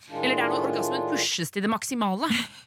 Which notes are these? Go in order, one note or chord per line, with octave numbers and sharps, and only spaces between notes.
A2 D#3 G#3 D4 F4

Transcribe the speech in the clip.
Eller det er når orgasmen pushes til det maksimale.